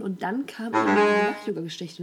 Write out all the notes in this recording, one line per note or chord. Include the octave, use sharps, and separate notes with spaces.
A2
G2
G#3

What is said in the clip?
Und dann kam eben diese Lach-Yoga-Geschichte.